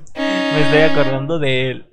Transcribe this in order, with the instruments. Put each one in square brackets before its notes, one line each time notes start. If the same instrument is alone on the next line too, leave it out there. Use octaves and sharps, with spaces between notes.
[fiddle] C#4 D#4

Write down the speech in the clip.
me estoy acordando de él.